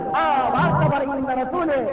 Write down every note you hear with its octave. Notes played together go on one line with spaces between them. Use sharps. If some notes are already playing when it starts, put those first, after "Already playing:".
Already playing: G4
B3
B2
E3 G3
D3